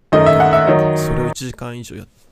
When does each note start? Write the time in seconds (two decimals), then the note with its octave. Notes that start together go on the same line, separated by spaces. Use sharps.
0.12 F#2 D#3 A3 D#5
0.26 E5
0.40 F#5
0.53 E5
0.67 D#3 F#3 D#5